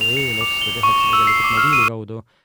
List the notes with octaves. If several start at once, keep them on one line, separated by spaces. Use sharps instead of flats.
F7
C#7
D6
G7
C#6
E7
E6
C7
D6
F6
D#7